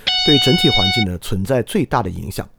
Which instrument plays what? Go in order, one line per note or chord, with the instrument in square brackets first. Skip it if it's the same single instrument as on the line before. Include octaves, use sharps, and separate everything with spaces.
[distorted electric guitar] F#5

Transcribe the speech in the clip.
对整体环境呢存在最大的影响。